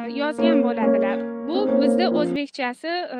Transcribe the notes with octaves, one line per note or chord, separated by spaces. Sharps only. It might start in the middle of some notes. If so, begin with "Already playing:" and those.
Already playing: A#3
A#3 C#4
A#3 C#4
C4 D#4
A#3 C#4
A#3 C#4
F3